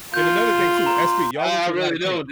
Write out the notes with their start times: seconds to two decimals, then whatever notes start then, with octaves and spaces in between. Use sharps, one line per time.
0.14 F4 G6
0.77 C6
0.86 A#5
0.96 C6